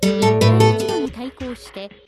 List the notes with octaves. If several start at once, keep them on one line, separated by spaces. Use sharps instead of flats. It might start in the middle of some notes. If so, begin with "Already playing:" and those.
G3 A4
A2 A4
A2 B4
B3 A4
B3
A4